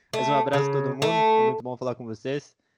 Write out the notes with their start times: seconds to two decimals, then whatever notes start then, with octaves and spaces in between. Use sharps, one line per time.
0.13 A3
0.53 C#3
1.02 A3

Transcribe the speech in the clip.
Mas um abraço a todo mundo, foi muito bom falar com vocês.